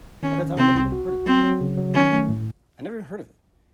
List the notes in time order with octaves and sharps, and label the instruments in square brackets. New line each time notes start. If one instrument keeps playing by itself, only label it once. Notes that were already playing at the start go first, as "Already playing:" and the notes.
[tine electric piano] D#3 [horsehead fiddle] C#4
[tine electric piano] C#4
[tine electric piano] C3 [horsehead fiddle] C4
[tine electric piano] C2
F#4
F#4
[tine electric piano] F#3 [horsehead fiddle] C4
[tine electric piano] F#3
C#3
F#3
[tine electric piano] D#3 [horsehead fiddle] C#4
[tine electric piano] A3
A2